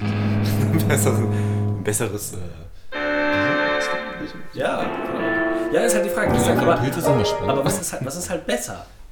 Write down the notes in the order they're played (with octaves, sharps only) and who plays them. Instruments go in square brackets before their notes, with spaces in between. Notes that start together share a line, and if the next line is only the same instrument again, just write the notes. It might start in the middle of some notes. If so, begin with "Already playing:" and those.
[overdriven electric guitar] G#2 E3
[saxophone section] D2 D3 C4 D4 C5
[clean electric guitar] B2 E3 F3 A3 C4 F#4
E4 F4 A4 E5
F4 C5
[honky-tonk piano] E2 G2 A#2 B3
B2 D4 G#5 F#6
G#4 A#4 D5 D#5
G2 C#5